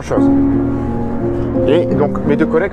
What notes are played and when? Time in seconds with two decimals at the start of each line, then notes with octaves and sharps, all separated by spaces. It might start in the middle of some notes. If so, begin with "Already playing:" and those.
0.16 A#2 C#4
0.52 A#2
0.86 A#3
1.21 A#2
1.55 A#2 C4
1.89 G3
2.24 A#3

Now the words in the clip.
chose. Et donc mes deux collègues